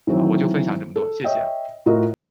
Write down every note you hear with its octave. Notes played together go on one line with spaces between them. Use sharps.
D#3 E3 F#3 C4 C#5
A4
C#5 D#5 E5 G5
A2 F4 F#4 A#4 D#5